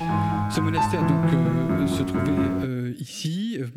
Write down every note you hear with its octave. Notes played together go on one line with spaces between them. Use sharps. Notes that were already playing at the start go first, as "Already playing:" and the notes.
Already playing: E3 G#5
G#2
G#2
G#2
G#2 A5
E3
E3
E3
F#2
F#2
F#2
F#2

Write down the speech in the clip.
Ce monastère donc euh, se trouvait euh, ici,